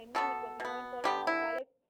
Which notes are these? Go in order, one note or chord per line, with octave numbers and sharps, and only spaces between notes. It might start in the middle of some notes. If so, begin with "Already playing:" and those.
B2 B3 A4
B2 B3
D3 G3 B3 G4
E4